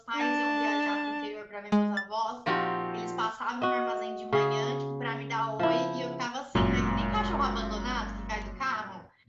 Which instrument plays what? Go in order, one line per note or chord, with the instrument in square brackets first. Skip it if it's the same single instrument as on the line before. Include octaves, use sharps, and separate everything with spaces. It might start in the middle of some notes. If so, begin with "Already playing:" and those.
[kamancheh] D4 A5
[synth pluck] G#3
A6
[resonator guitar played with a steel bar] A#2 F3 C4 D#4 F#4 G4
[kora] F#4 D#5
C#3 G#4
F3 E4
[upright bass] G1 G#3 [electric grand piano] F#2 A#2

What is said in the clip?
pais iam viajar para o interior para ver meus avós. Eles passavam no armazém de manhã, tipo, para me dar oi, e eu ficava assim, né? Que nem cachorro abandonado que cai do carro.